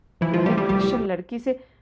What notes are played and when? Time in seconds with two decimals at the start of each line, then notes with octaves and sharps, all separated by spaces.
0.21 E3 F3 E4
0.34 F3 F4
0.46 G3 A3 G4
0.57 G3 G4
0.69 C2 G3 G4